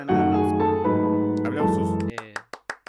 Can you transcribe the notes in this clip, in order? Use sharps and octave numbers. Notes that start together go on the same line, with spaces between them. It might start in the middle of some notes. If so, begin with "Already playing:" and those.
F#2 D#3 A3 F#4 F#5
G#4 G#5
A4 A5
G#2 F#3 A3 B4 B5
F#2 E3 G#3 A4 A5